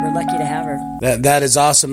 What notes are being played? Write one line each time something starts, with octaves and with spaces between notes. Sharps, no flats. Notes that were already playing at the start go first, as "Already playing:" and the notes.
Already playing: D#3 A#3 C#4 G#5
F#5